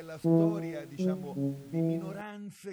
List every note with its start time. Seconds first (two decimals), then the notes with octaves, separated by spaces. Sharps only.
0.24 E3
0.99 F#3
1.36 C#3
1.73 E3